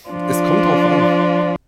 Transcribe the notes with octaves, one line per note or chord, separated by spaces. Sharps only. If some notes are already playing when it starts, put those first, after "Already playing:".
F3 D4 F4 D5